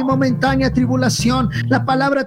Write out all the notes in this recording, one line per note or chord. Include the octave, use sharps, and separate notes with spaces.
A#2 D3 F3
D3 F3
C2 D3 F3
D#3
A#2 F3
D#3
C2 D#3 G3
A#2
D#3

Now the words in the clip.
y momentánea tribulación. La palabra